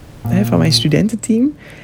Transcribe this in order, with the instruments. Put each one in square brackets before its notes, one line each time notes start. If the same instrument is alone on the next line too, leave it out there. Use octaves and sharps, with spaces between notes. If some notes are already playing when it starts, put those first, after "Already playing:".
[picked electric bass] A#2